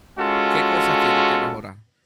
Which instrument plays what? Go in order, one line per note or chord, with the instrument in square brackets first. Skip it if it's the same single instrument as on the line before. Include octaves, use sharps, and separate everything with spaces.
[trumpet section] G#3 C#4 F4 F#4 A4